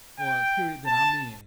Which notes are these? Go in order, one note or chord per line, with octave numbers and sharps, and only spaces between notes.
G5
A5